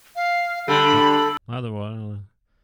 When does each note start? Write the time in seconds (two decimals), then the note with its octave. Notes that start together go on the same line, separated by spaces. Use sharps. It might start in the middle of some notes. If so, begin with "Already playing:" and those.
0.16 F5
0.68 D3 G3 A4 B5